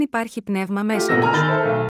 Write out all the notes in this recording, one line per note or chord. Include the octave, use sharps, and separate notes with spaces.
A3 F4 G4
E1 A#2 A3 B3 E6 A#6
G#5 A#5 F6
D#3 B5 A6 G7
A4 A#4 C5 E5 A5
B1 A3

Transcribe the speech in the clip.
υπάρχει πνεύμα μέσα τους.